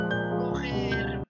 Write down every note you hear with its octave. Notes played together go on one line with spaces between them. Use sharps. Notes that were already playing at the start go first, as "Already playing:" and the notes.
Already playing: A#2 F3 G#3 F#6
A#2 G6
F3 G#3
C#2
B2 G3
C#2 G6